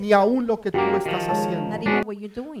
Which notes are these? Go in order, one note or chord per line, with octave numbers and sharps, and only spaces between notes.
F#2 A#3 F#4 G4
D#3 F3
G#3 C#5 A5
B2 G#3 C#4 D4 F#4